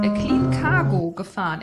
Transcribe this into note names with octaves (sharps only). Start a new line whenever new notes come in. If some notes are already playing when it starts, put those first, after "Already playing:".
Already playing: G#3
E1
C4
C3
C#3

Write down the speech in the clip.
äh, Clean Cargo gefahren.